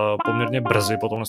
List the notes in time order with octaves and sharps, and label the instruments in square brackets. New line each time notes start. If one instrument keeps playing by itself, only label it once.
[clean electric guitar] E4
[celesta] D4 [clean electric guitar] F4
[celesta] D5
[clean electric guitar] F4 [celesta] G4
[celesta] F5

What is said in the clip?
poměrně brzy po tomhle